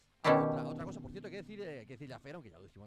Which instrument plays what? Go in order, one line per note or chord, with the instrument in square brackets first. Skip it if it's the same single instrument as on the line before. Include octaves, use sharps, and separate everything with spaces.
[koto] B2 D#3 C#4 D4 E4 G4